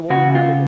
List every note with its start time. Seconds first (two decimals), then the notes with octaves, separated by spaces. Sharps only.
0.10 C#3 F#4
0.35 F4